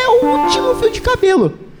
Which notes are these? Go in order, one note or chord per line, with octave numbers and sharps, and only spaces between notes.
D4
D4
F4
G4